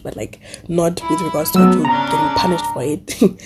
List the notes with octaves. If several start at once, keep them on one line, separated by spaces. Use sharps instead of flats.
E4
F#3 A3 B3 E6
C#3 C#4 D4 A#5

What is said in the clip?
but like not with regards to actual getting punished for it,